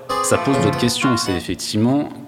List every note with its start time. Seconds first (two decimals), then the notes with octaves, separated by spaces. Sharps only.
0.10 C4 G#4 B4 D5
0.33 F3 A3
0.53 F2 C#3 E3
0.74 B3
1.00 F4 F#4
1.26 B2 F#5